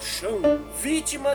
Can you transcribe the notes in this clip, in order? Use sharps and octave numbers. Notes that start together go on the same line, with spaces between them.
D4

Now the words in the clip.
chão, vítima